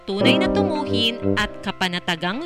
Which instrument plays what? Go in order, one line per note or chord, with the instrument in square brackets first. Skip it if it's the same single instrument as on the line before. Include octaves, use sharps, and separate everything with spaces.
[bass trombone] A#2 [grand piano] G3 C4 D#4
[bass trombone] G2
G2
G2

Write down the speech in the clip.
tunay na tunguhin at kapanatagang